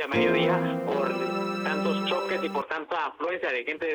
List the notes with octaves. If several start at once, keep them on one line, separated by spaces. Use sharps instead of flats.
E3 F3 A#3 C4 F4
G3 E6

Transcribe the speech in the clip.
a mediodía, por tantos choques y por tanta afluencia de gente.